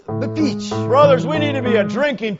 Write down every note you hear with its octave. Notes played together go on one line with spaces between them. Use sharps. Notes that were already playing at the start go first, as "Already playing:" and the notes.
A2
G#3
A2
E3
A2
G#3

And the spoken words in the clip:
by pić. Brothers, we need to be a drinking